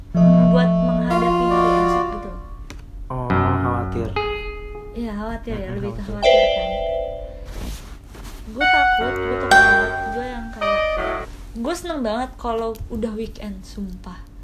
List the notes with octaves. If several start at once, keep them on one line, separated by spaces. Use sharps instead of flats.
F3 A3 D#5
F4 F#4
F#4 D5
F#2
G#4
B4 C5 D5 E5 G5
F#5
F#2
G5
D5 D#5
A2 F#3